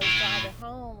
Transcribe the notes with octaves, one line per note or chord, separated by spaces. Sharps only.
A2